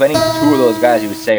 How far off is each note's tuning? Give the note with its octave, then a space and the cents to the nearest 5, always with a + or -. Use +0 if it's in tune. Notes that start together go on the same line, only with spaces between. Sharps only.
E4 -45